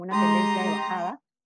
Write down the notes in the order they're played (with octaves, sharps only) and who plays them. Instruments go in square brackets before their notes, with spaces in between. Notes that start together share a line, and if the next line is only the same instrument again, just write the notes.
[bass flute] G#3 [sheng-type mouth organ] G4 D#6 [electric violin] A#5 [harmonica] C6